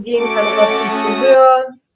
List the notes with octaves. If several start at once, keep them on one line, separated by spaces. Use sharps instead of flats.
A3 C#4 F#4 A4 D6
D#6